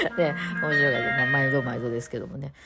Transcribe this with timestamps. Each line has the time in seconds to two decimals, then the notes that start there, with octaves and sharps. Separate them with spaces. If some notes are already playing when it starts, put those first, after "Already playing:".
0.09 A#3
0.25 F3
0.40 F3
0.55 A#3
0.71 A2 D#5
0.87 A2
0.94 F5
1.03 A#3
1.18 A#2 D#5
1.33 A#2
1.49 C2
1.65 C2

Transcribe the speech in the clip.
ね、面白かった。まあ、毎度毎度ですけどもね。